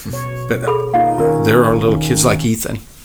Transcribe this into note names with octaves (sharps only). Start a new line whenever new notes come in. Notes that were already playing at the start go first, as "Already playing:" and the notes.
B2 C#5
G#4 A4 B5
A#3 D#4 F4 D#5 F5
D#3 C#4 F4 G#4 A#4
D#3 C#4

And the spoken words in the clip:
but uh, there are little kids like Ethan.